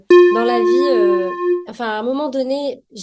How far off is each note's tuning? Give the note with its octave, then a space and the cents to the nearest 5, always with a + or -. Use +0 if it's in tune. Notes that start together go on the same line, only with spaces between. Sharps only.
F4 +25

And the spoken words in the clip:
dans la vie enfin à un moment donné